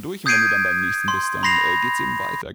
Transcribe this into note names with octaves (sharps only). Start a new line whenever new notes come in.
D#6 G6 G#6 C7 D7 D#7
C6
B5 C6 A#6 C7 F7